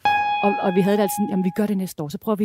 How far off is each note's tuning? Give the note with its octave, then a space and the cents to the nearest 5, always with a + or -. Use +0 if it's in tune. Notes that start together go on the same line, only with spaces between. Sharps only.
G#5 -10